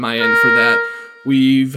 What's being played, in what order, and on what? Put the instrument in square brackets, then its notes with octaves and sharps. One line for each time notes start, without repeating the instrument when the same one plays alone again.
[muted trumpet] A#4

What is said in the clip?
my end for that. We've